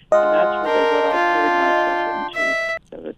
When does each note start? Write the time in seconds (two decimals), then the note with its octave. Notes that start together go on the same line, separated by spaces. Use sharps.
0.12 G#3 F4 D#5 F#5
0.65 D4 A#4 G5 C6
1.13 F4
2.34 E5